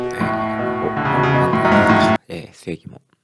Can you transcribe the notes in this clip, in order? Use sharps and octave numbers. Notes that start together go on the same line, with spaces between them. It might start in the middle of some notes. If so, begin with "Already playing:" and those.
Already playing: B2
A2
B2
D3
C#3
B2
C#3
B2
A2
F#2
G#2
A2